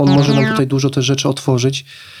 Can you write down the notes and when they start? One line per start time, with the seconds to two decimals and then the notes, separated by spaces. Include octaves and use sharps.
0.07 F#3
0.17 D3
0.28 A3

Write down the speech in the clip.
on może nam tutaj dużo też rzeczy otworzyć.